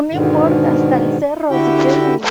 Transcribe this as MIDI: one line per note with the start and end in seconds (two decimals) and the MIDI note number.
0.11 1.18 44
0.11 1.18 47
0.11 1.18 50
0.11 1.18 51
1.50 2.14 50
1.50 2.14 64
1.50 2.14 66
1.50 2.14 67
1.50 2.14 79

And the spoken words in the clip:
no importa, hasta el cerro, si quieres nos